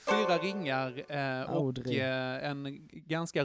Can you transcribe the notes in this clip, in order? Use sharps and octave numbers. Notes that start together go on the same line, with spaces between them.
F#4 A4 C5 D5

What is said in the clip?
fyra ringar eh, och eh, en ganska